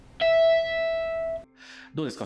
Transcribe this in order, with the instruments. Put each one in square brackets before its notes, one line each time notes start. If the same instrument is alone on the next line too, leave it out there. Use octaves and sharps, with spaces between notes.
[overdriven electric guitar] E5